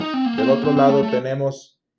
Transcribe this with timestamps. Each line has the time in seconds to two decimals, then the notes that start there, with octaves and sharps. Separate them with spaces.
0.01 D#4
0.14 C4
0.26 A#3
0.38 C4
0.50 A#3
0.64 C4
0.77 C4
0.89 A3
1.03 A3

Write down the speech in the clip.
del otro lado tenemos